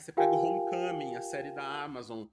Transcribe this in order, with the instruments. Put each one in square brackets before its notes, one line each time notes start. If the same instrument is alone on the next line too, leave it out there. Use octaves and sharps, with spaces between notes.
[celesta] F4 G4 A#4 F5 G5 G#5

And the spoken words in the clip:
você pega o Homecoming, a série da Amazon,